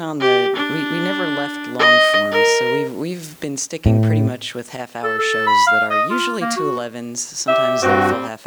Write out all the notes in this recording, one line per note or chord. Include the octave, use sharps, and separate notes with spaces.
G4
D4
D#5
A#4
A2
A4
A4
B5
F5
D#5
F4
A#3
F#4
G4 D5 E5
G2 G3 C4 F#4